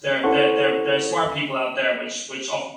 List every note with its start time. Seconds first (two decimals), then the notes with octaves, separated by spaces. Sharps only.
0.24 C#4 E4 A4 C5 F#5 C#6